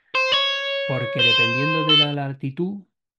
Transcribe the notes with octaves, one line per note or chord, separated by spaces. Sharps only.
C5
C#5
C5
A4